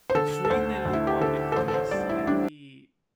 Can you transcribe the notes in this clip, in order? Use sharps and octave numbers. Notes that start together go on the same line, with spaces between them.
C5
D3 A4
A4
D2 C5
D2
E4
G4
D3 A4
A4
A1 C5
A4
C5
G3 D5
E4
G3 D4